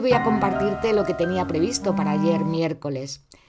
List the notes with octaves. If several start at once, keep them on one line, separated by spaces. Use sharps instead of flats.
D2 C3 F#5 C6 A#6
D#5 E5 F6
F#2 G6
G3